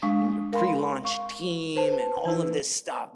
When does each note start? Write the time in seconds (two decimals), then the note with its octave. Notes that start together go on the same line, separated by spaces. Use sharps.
0.02 G#3 D4 F5 C#6 D#6
0.53 A#4 F5 G#5 B5 C6
1.04 F5 C#6
1.76 B4 C5 A5
2.25 E3 D#4 E4 B4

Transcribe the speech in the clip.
and your pre-launch team and all of this stuff.